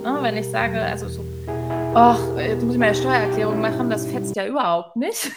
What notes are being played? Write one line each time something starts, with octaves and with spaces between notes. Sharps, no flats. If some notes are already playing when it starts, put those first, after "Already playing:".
Already playing: G3 G4 A#4
B2
E2
E2
B2 E4 G#4
E4 G#4
E2 G4 A#4
B2 B3
B2 D#4 G4
G3 G4
E4
D#4
C#4 E4
G#2
G3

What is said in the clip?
Ne? Wenn ich sage, mhm. also so, ach, jetzt muss ich meine Steuererklärung machen, das fetzt ja überhaupt nicht.